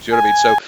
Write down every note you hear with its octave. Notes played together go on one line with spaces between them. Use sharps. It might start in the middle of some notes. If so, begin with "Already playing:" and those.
G#5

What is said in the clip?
You know what I mean? So